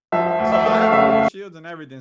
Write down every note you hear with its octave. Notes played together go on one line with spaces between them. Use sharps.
F3 E5
D2
E5
A3
F5
C#3 E5